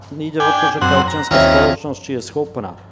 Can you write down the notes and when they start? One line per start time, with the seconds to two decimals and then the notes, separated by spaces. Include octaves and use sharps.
0.40 D4 G5 G#5
0.81 F#2 C4 F#5
1.08 A#5
1.31 D#2 C4 C#4 E4 F4 A#5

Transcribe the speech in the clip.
ide o to, že tá občianská spoločnosť či je schopná